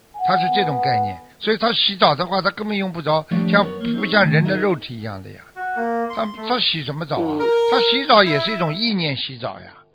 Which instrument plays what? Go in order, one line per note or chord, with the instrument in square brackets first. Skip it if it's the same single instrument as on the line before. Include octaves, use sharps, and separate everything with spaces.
[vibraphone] F#5 G#5
[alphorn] B3
[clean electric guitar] F3 G3 A3 D4 G4 C#5
F#2 B3 F#4 A#4 C#5
A#3
C4 D#4 G#4 C#5
A2 D#3
D#4 F4 G#4 A#4 D#5 E5
[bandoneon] F#4
A#3
C6
A3
[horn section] A#4
E4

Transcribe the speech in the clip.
他是这种概念。所以他洗澡的话，他根本用不着像不像人的肉体一样的呀。他他洗什么澡啊嗯？他洗澡也是一种意念洗澡呀。